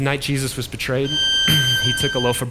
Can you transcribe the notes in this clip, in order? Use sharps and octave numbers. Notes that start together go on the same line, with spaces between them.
G6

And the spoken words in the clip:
night Jesus was betrayed, he took a loaf of